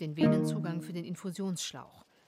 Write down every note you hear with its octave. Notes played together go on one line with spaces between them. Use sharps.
D#3 A#3 D#4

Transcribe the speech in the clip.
den Venenzugang für den Infusionsschlauch.